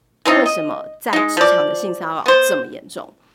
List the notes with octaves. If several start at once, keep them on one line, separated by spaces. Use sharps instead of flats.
E3 C4 D#4 F4
D#5
G#3 D#4
F3 D5
B3 C5